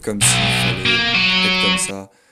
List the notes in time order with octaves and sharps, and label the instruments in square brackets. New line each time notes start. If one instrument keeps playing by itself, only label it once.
[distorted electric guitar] B1
A#3
F#3 F#4